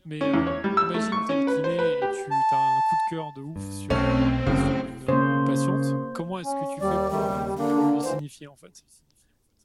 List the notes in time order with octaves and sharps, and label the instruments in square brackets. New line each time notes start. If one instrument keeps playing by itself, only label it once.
[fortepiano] C#4
E2
C#5
G3
E6
A3
C#6
C#4
B4
C5
B4
G4
[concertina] A5
[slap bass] G2
[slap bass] B1 [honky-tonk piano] A3 C#4 [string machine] C4
[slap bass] F#1 [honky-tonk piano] A2 [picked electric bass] C#3
[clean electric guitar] C#3 [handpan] A#3 C5
[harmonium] C#4
[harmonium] D#2 D5 [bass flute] G3
[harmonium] E2 D#3 A3 [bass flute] G3
[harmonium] D#2
[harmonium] D3 A#3 [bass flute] D4
[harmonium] D2 E3 [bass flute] C5